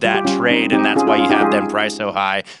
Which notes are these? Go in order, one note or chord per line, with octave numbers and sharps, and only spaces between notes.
G3 F4
G4
G3 C#4 F4
C4 D#4
C4 D#4 G4
C#4 F4 G#4
F4 G#4
C#4 F4
D#4 G4
G#3 F4 G#4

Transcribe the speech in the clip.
that trade, and that's why you have them priced so high.